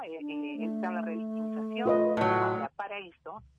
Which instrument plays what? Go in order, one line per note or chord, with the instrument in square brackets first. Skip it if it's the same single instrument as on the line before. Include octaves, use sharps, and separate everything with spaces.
[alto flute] D4
A3
[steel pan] F4 B4 D#5
[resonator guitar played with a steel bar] A2 F#3